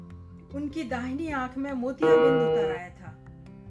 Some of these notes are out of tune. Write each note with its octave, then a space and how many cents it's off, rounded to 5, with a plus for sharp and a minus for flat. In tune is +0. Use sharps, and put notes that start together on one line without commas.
D#3 +40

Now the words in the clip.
उनकी दाहिनी आँख में मोतियाबिंद उतर आया था।